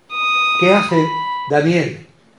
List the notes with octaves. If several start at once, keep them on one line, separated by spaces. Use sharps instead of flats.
D#6
B5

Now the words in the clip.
¿Qué hace Daniel?